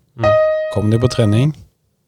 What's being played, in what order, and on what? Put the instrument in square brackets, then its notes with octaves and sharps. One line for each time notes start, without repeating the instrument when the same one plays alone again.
[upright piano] D#5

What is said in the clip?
Mm. Kom deg på trening,